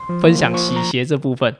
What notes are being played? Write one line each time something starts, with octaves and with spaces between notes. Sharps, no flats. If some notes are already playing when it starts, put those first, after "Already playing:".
Already playing: C6
F3
A#3
F3
F3 C#6
F3
A#5